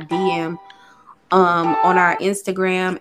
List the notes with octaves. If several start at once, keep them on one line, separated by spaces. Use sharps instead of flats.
G4 B5
G4 A4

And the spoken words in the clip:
DM um on our Instagram